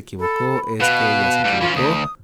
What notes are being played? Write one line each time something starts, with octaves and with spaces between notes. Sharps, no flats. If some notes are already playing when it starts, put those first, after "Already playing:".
A4 B5
B2 B4 F5
A2 G3
E3 C#4 F4
D2 D#6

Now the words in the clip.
equivocó, es que ella se equivocó,